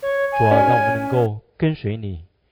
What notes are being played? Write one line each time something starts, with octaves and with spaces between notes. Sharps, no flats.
C#5
G#5
C#4